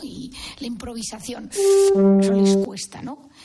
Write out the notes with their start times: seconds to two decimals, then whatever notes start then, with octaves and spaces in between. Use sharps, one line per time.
1.57 G4
1.95 G3
2.29 G3